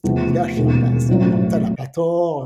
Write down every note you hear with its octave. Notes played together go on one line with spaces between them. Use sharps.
E2 C3 F3 A3
E1 D#2 C#3
A1 A2 F#3 A3 C4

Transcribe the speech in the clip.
Et là, je suis en même temps, Plator.